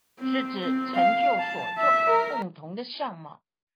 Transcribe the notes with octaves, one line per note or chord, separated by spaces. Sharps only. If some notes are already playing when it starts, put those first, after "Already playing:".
C4
C4
F5
A5
E5
A#4